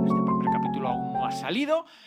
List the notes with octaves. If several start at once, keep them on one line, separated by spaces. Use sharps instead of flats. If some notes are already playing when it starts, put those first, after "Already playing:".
Already playing: C#3 F#3 A3 C4
C#6
C6
A5
G#5
G5
F#5
G5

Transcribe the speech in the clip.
Este primer capítulo aún no ha salido.